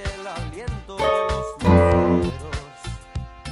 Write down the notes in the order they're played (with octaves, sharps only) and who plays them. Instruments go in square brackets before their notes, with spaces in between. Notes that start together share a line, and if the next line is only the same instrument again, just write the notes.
[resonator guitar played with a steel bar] A4 C#5 D#5
[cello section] F2 [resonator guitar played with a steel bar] D4 B4